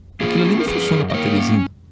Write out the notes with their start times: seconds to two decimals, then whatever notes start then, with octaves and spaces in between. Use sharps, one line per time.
0.20 A#3 F4 G#4
0.44 C#4
0.60 A#4
0.67 F3 G#4 B4
0.91 F#2
1.10 D#5
1.14 A#3 A#4 C#5
1.37 C#4